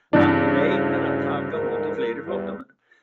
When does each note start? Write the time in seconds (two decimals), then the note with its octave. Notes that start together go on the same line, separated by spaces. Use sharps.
0.13 D2 G2 C#3 E3 D4
1.52 D2 G#2 A#4
1.95 A#4
2.26 E2 G3